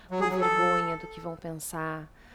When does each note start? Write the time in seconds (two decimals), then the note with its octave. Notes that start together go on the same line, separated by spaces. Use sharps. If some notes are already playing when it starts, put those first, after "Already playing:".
0.11 F#3
0.21 G#4
0.31 F#3
0.41 A4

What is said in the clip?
por vergonha do que vão pensar,